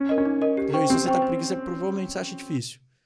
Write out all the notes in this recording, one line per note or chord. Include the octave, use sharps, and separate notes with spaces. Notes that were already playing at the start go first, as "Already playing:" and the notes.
Already playing: C#4
A#4 D#5
C#4
D#4
A#4 D#5
G4
C5 G5 C#6
C4 G4
C5 G5 C#6
C5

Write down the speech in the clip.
Entendeu? E se você tá com preguiça, provavelmente você acha difícil.